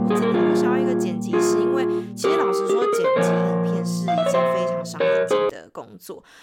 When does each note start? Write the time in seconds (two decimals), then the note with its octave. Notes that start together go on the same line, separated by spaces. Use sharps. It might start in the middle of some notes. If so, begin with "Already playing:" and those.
Already playing: A#2 G3 A#3
0.10 G#4
0.22 A#4
0.34 F4 G#4
1.33 F4 G#4
2.24 G4 A#4
2.70 G4
2.82 G#4
2.93 A#4
3.04 C5
3.16 A#2 F3 A#3 A#4 C#5
4.08 F5
4.18 E5
4.26 C#5
4.34 C5 E5
5.00 A#4 C#5
5.31 G#4 C5